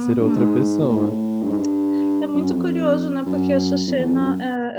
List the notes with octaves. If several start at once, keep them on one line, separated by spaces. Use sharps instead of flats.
G2
G#2
A#2
A2
G#2
A2
G2
G#2
G2
F#2
F2
F#2
F2
E2
F2
F#2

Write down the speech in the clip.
ser outra Uhum. pessoa. É muito curioso, né? Porque essa cena, é,